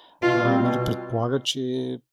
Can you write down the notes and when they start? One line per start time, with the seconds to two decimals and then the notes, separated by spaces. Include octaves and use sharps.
0.22 B2 F4
0.42 G3 C4
0.61 B2